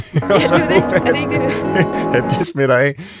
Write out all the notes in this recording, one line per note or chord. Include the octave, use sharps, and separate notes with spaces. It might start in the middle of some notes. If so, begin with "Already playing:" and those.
F#2
E3 B3 D#4
F#2
E3 B3 D#4
G#1
G#2 E3
G#1
G#2 E3
G#2
E3 G#3 C#4 F#4
G#2
E3 G#3 C#4 F#4
A#1
A#2 F#3 C#4 G#4